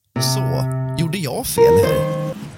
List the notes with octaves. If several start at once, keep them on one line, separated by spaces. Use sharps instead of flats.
C3
A#4
D#3 C5